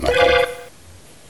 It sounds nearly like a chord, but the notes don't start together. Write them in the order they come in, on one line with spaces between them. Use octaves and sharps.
B4 G#5 C5 D6 F5